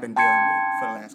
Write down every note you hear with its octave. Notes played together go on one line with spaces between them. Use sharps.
G5 A5 C6 G#6 C#7